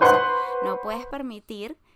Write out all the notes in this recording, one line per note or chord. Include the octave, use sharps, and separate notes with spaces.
B4 C5 F#5 C6 C#6 F#6